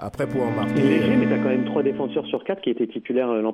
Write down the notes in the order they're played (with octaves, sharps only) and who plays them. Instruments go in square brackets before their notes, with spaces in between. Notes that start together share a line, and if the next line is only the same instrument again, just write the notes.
[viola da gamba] B2 A3 D4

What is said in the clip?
Après, pour en marquer. Léger, euh, mais tu as quand même trois défenseurs sur quatre qui étaient titulaires l'an